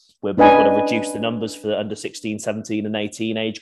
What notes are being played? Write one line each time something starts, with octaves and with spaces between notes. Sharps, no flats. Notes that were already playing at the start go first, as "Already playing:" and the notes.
C#4 D4 B4 D#5 G#5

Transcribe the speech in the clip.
we're, we've got to reduce the numbers for the under 16 17 and 18 age